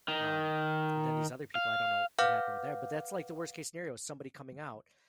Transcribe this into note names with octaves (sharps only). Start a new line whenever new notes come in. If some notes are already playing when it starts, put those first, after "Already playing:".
D#3
F5
B4 F5 F#5 D6 F6 G6